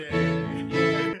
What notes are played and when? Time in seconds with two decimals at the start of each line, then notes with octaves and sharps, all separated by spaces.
0.10 E2 C#3 E3 B3 E4 A4 C#5
0.41 A2 A3 C#4
0.71 C#3 E3 C#4 E4 A4